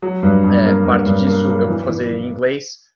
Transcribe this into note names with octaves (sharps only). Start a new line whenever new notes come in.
F#3
G2
G2
A#3
G2
G2
A#3
F#3
E3
E3
E3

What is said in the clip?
É, parte disso eu vou fazer em inglês